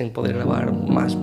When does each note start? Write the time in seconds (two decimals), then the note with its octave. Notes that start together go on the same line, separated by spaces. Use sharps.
0.21 G2
0.43 D#3 F#3 A#3 D#4
0.66 G2
0.88 D#3 F#3 A#3 D#4